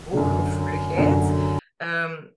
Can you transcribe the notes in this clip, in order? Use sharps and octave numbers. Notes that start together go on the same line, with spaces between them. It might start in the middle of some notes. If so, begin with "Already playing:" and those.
F#2 D3 F#3
F#2 D3 F#3